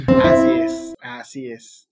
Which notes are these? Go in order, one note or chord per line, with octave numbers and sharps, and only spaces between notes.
C4
E4